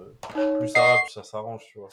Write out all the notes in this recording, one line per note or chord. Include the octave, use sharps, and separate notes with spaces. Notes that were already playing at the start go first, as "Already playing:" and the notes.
D#4 C#5
D#5 F#5 C#6 C7